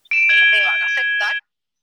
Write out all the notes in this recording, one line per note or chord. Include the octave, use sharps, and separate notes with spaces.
D7 E7
G#6 G7